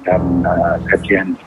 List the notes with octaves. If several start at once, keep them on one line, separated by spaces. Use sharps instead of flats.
B1 E2 A#5